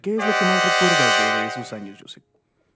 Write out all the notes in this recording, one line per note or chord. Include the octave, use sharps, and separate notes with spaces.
G4 C5 D5 D#5 F#5